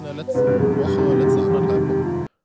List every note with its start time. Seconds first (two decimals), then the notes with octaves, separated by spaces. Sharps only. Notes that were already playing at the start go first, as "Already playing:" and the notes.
Already playing: G2 B2
0.28 C5
0.34 G#2 C3 B4
0.47 G2 B2
0.59 F2 G#2 G#4
0.73 G2 G#4
0.85 G2 G4
0.97 C3 D#3
1.10 B2 D3
1.23 G#2 C3
1.36 G2
1.49 F2 G#2
1.61 F2 G#2
1.74 C3 D#3
1.87 G4
2.04 F4